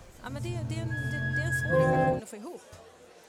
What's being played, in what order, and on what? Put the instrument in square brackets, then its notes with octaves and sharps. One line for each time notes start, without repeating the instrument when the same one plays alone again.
[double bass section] F1 A#2 A3
[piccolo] G#6
[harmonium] D2 C4 C5 [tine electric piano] D#3 E3